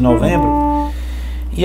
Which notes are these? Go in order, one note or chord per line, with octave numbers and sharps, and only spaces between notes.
E4
G#3
D4